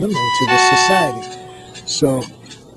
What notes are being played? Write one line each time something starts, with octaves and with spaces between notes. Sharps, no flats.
B5
F#4 A5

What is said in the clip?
them and to the society. So